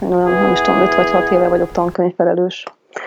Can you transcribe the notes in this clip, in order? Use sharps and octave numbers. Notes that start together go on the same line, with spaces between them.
E3 B3 G#4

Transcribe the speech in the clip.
Én olyan, nem is tudom, 5 vagy 6 éve vagyok tankönyvfelelős